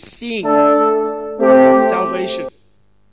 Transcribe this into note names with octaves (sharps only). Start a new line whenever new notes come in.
A3 D4 A4
A3 C4 G4